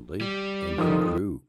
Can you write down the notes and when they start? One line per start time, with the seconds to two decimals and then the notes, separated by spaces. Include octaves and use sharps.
0.21 G3
0.78 F2 D#3 F3 D#6